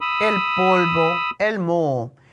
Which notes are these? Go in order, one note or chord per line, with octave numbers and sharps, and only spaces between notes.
B5 D#6 E6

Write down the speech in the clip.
el polvo, el moho.